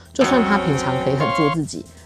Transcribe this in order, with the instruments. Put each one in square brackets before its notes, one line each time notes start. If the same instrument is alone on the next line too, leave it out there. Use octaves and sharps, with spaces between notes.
[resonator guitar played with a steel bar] F2 F#3 [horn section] C4 C#4
[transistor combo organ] C#5 F5 C6